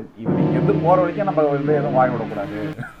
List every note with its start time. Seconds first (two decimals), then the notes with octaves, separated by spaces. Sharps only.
0.25 F#2 D3 D#3 F3 A#3
0.95 D3
1.65 G#2 F3 B3 F4
2.35 D#3